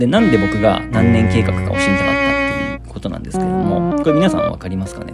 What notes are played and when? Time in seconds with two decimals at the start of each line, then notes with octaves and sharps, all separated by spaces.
0.18 D#4
0.93 F#2
1.75 C#4
3.34 F#3
3.63 F3
3.92 D4
4.08 D5
4.26 D#4
4.39 D5